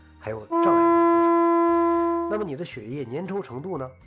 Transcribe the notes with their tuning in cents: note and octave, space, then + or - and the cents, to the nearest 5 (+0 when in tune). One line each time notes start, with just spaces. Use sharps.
E4 +45